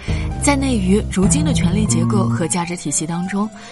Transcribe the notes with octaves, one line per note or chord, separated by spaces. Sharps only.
G#1 D#2
C2
D1 B1 E3
A#2 A#3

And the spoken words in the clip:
在内娱如今的权力结构和价值体系当中，